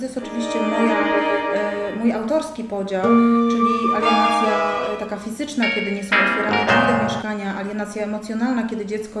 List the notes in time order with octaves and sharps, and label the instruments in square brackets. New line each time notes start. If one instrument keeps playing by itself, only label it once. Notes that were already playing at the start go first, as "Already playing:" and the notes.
[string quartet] D4 D#4 G#4 A#4 D5 D#5
[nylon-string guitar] A#3 [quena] D6
[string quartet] D#4 F5 G#5
B4 E5
[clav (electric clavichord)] A#4 C#5
G3 A#3 C4 D#4 E4 G#4
G1 G#2 A#4
C#2 F#2 A#2 G#3 A3 C5